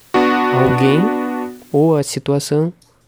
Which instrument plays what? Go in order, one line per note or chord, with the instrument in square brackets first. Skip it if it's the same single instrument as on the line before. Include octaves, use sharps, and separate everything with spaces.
[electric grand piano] B3 D4 F#4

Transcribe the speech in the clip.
alguém ou a situação